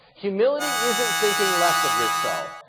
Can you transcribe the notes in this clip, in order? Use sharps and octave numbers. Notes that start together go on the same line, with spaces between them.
E3 F#5 D#6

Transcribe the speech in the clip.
Humility isn't thinking less of yourself.